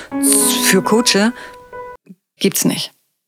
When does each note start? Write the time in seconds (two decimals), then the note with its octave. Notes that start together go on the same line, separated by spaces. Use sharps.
0.11 C#4
0.26 G#3
0.41 B3
0.85 B4
1.73 B4